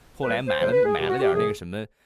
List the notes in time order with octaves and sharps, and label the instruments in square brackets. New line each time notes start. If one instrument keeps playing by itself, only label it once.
[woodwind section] A#2 G3 A#3 B4
C5
D2 C#3 F#3 A#3 C5
B4
G#4
C#2 B2 G3 G4
F#4
G4
C2 C3 F3 G#4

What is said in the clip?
后来买了买了点那个什么